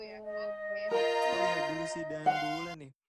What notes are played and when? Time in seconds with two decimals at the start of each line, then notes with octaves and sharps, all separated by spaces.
0.24 D#5
0.91 F4 A#4 A#5 G6
2.26 F5 F#5 C6